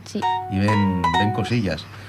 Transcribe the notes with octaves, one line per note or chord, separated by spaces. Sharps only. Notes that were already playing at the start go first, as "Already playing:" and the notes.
F#4 A#5
A#4 C#5 B5
B5
F#4 A#5